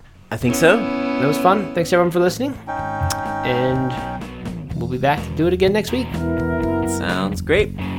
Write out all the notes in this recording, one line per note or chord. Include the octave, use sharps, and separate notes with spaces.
B3 C#4 E4
C#4 D#4 G5
B3 E4 A#4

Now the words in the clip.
I think so. That was fun. Thanks everyone for listening. And we'll be back to do it again next week. Sounds great.